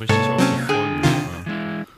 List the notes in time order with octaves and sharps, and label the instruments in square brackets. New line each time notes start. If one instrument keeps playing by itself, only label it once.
[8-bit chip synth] G#2 [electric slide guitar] C3 A#3 [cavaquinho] A4 C#5
[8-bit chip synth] F#3 C4 C#4
[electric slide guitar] D3 G5 [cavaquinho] G#4
[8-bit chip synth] C3 D#3 F4
[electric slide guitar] E3 G#3 E4